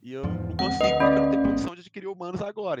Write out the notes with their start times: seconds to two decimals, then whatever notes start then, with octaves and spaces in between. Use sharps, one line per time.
0.23 E2 G#2 F3
0.59 D2 G#3 C4 F#5
0.81 D2 B4 D#5 F#5
1.00 C#4 D5 D#5 B5
1.44 G#1 G#3 B3